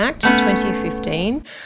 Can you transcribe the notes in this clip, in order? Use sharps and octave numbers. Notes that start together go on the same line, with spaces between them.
A3 B3 C#4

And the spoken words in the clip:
Act 2015,